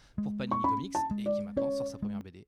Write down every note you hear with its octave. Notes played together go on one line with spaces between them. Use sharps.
G#3
C#6
C#4 B5
A5
G#3
D5
C#4 C#5
G#3